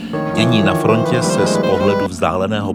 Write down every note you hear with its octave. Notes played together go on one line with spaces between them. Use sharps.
D#3 C#5
F3
E3
D#3
E3 B4
C5
F3 B4
C5
B4
G3 C5
B4
G#3 C5
G3 B4
G#3 C5
B4
G3 C5
B4